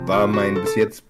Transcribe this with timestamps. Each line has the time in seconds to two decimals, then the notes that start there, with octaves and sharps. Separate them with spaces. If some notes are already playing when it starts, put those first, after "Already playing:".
Already playing: C3 F3 C4
0.12 F4
0.33 F#4
0.56 A4
0.66 A4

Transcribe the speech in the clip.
war mein bis jetzt